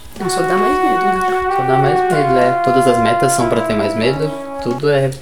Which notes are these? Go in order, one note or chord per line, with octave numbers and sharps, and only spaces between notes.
F#4
G4
F#4
F4
E4
C#4